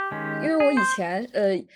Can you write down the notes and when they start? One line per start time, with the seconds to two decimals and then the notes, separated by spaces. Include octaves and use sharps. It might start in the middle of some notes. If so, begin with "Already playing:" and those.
Already playing: G4
0.11 D#3 G#3 C#4
0.60 G#4
0.77 C5